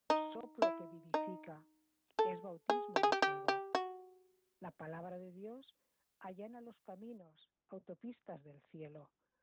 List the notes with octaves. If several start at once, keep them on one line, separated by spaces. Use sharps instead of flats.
D#4
E4
D#4
A4
G#4
G4
G#4
G4
G4
G4
F#4